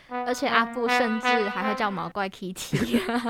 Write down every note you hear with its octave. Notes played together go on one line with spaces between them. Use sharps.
B3
A#3
B3
B3
C4